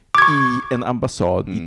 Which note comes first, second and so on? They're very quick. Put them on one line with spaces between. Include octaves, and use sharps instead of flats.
D6 G#6 C#6